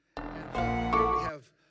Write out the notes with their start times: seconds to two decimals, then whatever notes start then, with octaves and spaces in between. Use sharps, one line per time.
0.17 E1 D4
0.55 A#1 A#2 C5 F5 F#5
0.93 E4 A4 C#6 D6